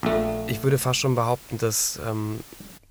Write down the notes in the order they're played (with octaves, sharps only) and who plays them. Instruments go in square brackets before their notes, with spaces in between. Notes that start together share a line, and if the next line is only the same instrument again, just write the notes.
[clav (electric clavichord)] A#1 A3